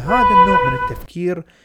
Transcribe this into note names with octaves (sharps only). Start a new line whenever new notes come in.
B4